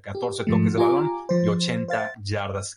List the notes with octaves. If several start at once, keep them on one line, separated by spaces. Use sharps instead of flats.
G4
G#2 F3 A3
F4 G4 G#5 A#5 D6
F3 C5
C5 F5 A6